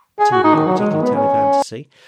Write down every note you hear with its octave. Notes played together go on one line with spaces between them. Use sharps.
G#4
F#4
D#4
D#3
F#3
G#3
D#3
B3
C#4